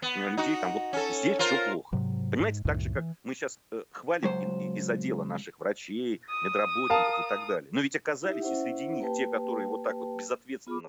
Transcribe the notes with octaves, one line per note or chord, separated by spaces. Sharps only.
B3
D#4 F#4
C#4 A4
F4 A#4 C5
G#2 C3 F#3
G#2
C2 F#2 A2 D#3
E3
C#2 F#3 C5
D#6
A#4 F5 A5
D#4 E4 G4 E5
C#4 E4 C5 E5 F#5
A#3 G4 B4 G5 A5
B3 F4 G#4 B5 D6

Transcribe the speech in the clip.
э, людей там, вот здесь все плохо. Понимаете, так же, как мы сейчас э, хвалим и, и, из отдела наших врачей, медработников и так далее. Но ведь оказались и среди них те, которые вот так вот безответственно